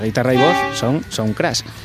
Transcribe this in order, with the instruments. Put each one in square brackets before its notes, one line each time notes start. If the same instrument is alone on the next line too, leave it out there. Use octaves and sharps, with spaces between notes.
[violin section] C#4 G4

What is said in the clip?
guitarra y voz son Sound Crash.